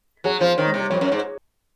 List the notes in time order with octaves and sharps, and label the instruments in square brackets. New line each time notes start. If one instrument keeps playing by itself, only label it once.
[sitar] F#3 [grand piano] G#4
[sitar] F3 [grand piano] C5
[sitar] D#3 [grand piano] C#5
[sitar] C3
[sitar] F2 [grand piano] C#5
[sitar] F#2
G#2